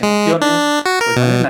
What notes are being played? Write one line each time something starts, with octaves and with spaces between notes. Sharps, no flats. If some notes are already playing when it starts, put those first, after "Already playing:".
G#3
D4
F#4
A#4
B2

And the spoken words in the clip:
emociones, pues van en la